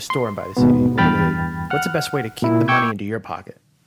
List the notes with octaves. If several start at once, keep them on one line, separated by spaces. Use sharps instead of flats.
C6
D#2 G#2 B2 B3
E2 G2 G5 B5 F6 A6
F#5 F6
A#2 E4
G5 C#6 D6 E6 G6 G#6